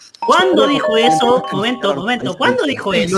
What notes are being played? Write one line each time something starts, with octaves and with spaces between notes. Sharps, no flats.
A#5
C5
C#6
D#5
G5
G4
C#6